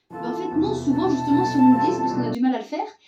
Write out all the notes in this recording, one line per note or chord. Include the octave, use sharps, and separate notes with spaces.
E3 B3 F4 A4 A5
E2 C3 E3
B2 B3 E4 A5
B2 A3 C4
E3 G3 C4 F4 A4
B2 A3 D4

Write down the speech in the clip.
Ben En fait, non, souvent, justement, si on nous le dit, c'est parce qu'on a du mal à le faire,